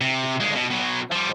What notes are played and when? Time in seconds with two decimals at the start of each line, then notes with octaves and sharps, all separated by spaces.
0.01 C3
0.41 G2 G#3
0.55 B2
0.71 B2 F#3
1.12 F3 G3